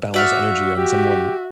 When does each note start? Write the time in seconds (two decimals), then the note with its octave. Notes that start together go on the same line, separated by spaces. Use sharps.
0.14 F#4 D5 E5 F5
0.76 F#4 G4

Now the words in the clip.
boundless energy, and someone